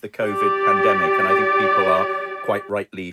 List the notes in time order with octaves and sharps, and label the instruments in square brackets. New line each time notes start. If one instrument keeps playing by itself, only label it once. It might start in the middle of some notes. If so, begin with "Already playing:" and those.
[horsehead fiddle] G4 D5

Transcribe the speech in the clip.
the COVID pandemic, and I think people are quite rightly